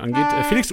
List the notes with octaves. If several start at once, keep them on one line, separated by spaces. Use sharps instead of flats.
D4